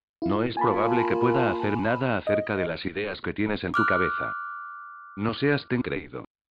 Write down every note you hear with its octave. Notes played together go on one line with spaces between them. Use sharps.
E4 F4
A#3 F4 G#5 A5 B5
D#5
D6 F6 F#6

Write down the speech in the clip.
No es probable que pueda hacer nada acerca de las ideas que tienes en tu cabeza. No seas ten creído.